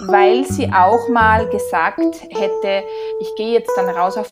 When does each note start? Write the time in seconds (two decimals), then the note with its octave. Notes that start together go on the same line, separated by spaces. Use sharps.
0.09 F#4
0.50 G2
0.76 A#6
0.92 A#4
1.21 F2
1.39 B4
1.98 E4
2.35 A4
3.68 B4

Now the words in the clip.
weil sie auch mal gesagt hätte, ich gehe jetzt dann raus auf